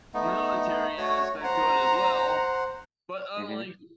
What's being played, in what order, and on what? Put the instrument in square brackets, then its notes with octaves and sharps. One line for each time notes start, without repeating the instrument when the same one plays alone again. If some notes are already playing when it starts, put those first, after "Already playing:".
[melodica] A3 B3 D#4
A3 F#4 C#5
[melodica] C5 F#5 [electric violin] A#5